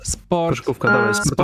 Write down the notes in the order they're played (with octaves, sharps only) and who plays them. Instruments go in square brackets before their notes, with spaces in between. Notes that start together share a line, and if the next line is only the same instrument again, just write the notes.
[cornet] G#3 [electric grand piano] F6